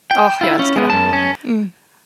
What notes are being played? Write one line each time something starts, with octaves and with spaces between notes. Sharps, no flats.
G5
E4 F4
C#4
G#3 B3
F#2 A5
C#4